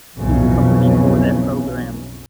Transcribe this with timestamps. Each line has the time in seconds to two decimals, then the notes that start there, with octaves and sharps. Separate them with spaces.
0.17 B1 F2 C#3 E3